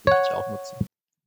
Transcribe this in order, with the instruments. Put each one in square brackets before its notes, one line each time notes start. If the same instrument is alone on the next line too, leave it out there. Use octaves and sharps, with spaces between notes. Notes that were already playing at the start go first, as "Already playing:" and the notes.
[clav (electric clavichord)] C#5 F#5